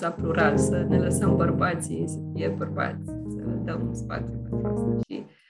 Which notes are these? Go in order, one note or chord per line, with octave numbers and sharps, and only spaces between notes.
F2 C3 D#3 G#3
G3
G#3
F2 C3 D#3
F2 C3 D#3 A#3
F2 C3 D#3
G2 D#3
G2 D#3
G2 D#3
G2 D#3
C2 A#2 D#4
G#3
C2 A#2 A#3
C2 A#2
C2 A#2
C2 A#2 G#3
G#3
A#3
A#2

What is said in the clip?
la plural, să ne lăsăm bărbații să fie bărbați, să le dăm spațiu pentru asta. Și